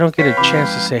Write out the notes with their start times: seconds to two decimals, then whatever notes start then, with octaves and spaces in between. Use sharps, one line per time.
0.19 B4 C#5 F5 G5 B6
0.37 C3 E3 B5 D6
0.57 F2 G#2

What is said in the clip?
don't get a chance to say